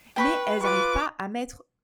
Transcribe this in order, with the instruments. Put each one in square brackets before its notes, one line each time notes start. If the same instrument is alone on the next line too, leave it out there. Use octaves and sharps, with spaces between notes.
[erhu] B4 [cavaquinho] G5 B5 C#6
[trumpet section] F4 B4 [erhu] D6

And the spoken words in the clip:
mais elles n'arrivent pas à mettre